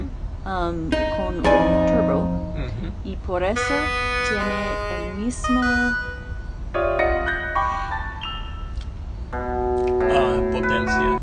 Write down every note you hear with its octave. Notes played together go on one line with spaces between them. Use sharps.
D#4
F2 D#4 D5 G#5
B3
G#3
D#5
B4
F4 G4 C#5 D5 E5 D#6
F4 D#5 F#5 D#6 A#6 C#7
F#6 G6 A#6
G5 B5 C#6 D6
A5 A6
E6 F7 G7
B2
A2
B4
F#4